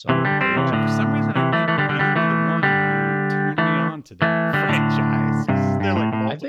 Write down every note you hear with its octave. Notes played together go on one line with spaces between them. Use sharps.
C3 E3
D3 G3
G3 C4
C3 E3
A2 D3
C3 E3
E3 A3
E3 A3
D3 G3
D3 G3
D3 G3
E3 A3
D3 G3
E3 A3
E3 A3
D3 G3
A2 D3
G2 C3
G2
A2
A2